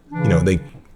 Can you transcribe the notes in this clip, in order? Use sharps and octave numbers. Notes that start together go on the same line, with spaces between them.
C#3 E3 D4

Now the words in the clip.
you know they